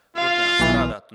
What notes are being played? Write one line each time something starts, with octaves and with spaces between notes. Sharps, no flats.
F4 F5
B1 B2 E3